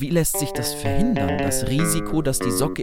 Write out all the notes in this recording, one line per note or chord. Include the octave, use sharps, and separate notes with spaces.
G3
D3
C#3
C#3
D3
C#3
C3
G#2
G2
F#2